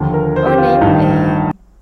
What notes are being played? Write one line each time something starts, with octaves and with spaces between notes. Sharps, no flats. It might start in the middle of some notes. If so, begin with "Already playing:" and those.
Already playing: D#2 D3 F3
A#4
C5
G4
F4
A1 G2 D#3 D#4